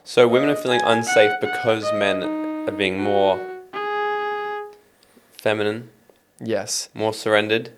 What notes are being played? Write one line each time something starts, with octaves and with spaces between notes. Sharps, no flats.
D#5
G#5
F#5
F#5
D#5
D#4
F#4
G#4